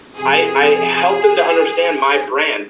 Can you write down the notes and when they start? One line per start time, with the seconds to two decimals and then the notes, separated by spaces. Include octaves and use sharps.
0.16 C3 F3 G#4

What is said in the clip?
I, I helped them to understand my brand.